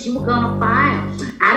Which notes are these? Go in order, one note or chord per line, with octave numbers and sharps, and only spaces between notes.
G1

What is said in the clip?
you were gonna file. I